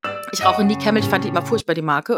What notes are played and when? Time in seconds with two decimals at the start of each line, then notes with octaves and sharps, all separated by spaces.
0.04 D5 E6
0.41 F#2 F#4 D#5 F#5 G5
0.61 C#3
0.98 A2 C#4 G4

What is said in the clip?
Ich rauche nie Camel, ich fand die immer furchtbar, die Marke.